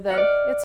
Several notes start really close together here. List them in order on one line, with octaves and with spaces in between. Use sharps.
F#5 F6 D5